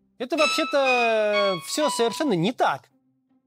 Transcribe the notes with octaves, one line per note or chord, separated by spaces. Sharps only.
E6
D#6
C#6
B5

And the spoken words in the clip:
это вообще-то все совершенно не так.